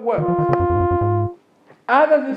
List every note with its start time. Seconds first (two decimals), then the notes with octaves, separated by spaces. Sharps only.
0.18 D#3 F4
0.28 F3
0.39 D#3
0.49 C#3
0.60 F#2
0.70 F2
0.76 G#2
0.81 F#2
0.91 F#2
1.01 G#2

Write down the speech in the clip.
work. Others